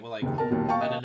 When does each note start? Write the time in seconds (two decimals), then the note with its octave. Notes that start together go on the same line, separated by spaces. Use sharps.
0.22 F#1 D#2
0.38 B2 A#4 A5
0.51 D#2 A#2 F#3
0.69 F5 G5 A5 C#6
0.81 D#5